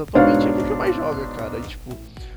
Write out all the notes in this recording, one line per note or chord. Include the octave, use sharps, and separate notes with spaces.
G#2 B2 D4 C#5 D5 F5